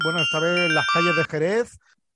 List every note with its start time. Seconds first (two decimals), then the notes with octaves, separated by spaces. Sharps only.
0.01 F6
0.18 F7
0.57 D7
0.70 G6
0.89 D6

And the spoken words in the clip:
Bueno, esta vez en las calles de Jerez.